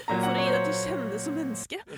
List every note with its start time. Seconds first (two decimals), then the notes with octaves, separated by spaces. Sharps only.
0.08 A#2 F#3 A#3 A#5
0.23 F#5
0.38 C#5
0.46 C5
0.53 C#5